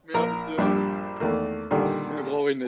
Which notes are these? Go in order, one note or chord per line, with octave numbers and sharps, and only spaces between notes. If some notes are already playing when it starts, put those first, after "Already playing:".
A#1 A#4 A#5
A#1 G2 D4 G4 D6
E2 D#3 A3 A#3
A#2 D3 D#3 G3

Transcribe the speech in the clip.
mehr habe ich. Äh, mehr brauche ich nicht.